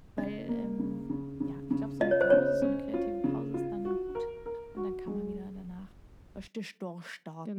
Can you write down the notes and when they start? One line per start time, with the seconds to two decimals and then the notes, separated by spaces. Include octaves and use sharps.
0.18 C#3 D#5
0.48 A#3
0.79 C#3
1.10 C#3
1.40 C#3
1.71 C#3
2.01 F4 D#5
2.11 C#5
2.21 C5
2.30 C#3 C#5
2.62 C#4
2.94 F4
3.24 C#3
3.54 F4
3.85 F#4
4.15 A#4
4.46 A#4
4.76 F#4
5.07 G#3